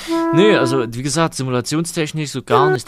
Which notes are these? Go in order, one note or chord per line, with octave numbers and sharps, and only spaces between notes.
E4
A4
F#4